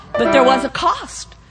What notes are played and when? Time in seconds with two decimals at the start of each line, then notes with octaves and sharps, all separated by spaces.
0.14 D5
0.25 G3 E4 E5
0.42 G3